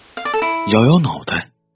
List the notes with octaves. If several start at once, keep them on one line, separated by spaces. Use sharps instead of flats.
F5
D5
A4
E4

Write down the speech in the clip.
摇摇脑袋，